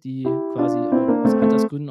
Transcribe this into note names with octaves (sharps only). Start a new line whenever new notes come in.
E4 G4
D4 F4
C4 E4
A#3 D4
A3 C4
A3 C4